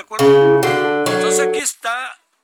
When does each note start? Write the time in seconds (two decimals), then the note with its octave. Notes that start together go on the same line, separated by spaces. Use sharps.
0.19 C#3 C#4
0.41 E4
0.56 G#4
0.63 D3 F#4
0.85 A4
1.06 F#3